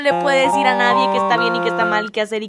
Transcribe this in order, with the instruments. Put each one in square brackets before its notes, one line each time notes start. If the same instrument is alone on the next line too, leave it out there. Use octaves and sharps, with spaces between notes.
[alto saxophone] F3 [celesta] G#5
[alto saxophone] F3 [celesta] A#5
[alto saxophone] G3 [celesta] G#5
[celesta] C6
A#5
C#6
[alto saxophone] E3
[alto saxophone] F3 [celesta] F6
[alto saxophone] F3 [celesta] F6